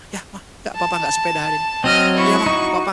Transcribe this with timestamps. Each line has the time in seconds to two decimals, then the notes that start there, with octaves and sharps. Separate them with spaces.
0.76 A5
1.84 F#3 C4 D#5 F6
2.16 E4 C#6
2.46 D#4 F#4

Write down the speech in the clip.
ya mah, nggak papa nggak sepeda hari ini. Iya mah, papa